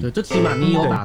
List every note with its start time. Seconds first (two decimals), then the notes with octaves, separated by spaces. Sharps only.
0.31 A2 C3
0.45 A4 B4
0.62 F#3 E4
0.74 G5 A5 A#5